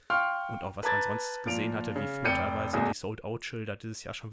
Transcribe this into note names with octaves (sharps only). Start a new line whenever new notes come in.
F5 G5 C6 C#6 F6
B4 A5 A#5 D6 G#6 A6
A#2 F3 D7 F7
C#3
F1 D5 G5 G6 C#7 D#7
D1 C#2 A#2 G#4